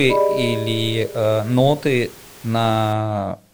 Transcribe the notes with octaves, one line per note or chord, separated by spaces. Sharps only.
G4 G#4 D5 D#5 B5